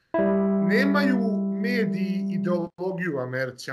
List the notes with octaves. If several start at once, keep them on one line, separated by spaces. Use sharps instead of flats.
G3 E4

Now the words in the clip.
nemaju mediji ideologiju Americi.